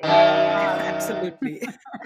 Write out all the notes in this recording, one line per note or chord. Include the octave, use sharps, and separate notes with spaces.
F#2 D#3